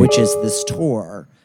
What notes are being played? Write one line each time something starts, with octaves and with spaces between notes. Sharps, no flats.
G#4 D5